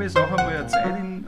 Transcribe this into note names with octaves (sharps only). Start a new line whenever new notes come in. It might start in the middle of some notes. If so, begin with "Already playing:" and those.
Already playing: F#2
D#3 C5 C6
C2 F#5 F#6
A#2
F5 F6
F#3